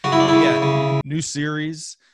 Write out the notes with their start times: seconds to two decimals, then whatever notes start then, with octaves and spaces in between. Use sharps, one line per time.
0.04 C#3 F#4
0.12 E4
0.20 D4
0.28 E4
0.33 C#3
0.62 C#3